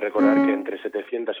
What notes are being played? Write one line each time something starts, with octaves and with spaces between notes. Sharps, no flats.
C#4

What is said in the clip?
recordar que entre 700